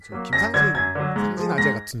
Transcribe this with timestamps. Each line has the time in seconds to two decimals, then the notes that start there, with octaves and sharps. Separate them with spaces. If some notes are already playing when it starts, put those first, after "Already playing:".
Already playing: B6
0.12 F#3 A#3
0.33 F#2 A#6
0.54 D3 F#3 G#6
0.75 F#2 G#6
0.95 D3 F#3
1.16 G#2
1.37 F3 G#3
1.58 G#2 A#6